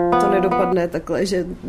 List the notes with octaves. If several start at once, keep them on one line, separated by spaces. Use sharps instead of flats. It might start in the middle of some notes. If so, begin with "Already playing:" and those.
Already playing: F3
B3
B3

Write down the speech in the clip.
to nedopadne takhle, že